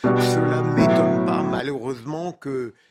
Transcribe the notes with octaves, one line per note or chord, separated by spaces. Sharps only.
B2 G3 D4 F#4
A2 F#3 B3 E4